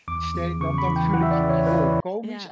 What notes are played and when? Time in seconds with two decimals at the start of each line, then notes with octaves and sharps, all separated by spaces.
0.08 E2 D6
0.34 E2
0.60 C#3 C#6
0.78 B5
0.87 E3
0.96 G5
1.13 E3 F#5
1.23 E5
1.31 D5
1.40 C#3
1.49 C#5
1.67 E3 B4